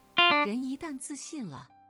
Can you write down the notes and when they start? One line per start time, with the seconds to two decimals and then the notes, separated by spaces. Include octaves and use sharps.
0.18 F4
0.31 D4